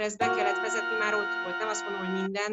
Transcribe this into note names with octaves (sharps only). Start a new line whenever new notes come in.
A#3 F4 F#4 F#5 A#5 F6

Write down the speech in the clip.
ezt be kellett vezetni, már ott volt. Nem azt mondom, hogy minden,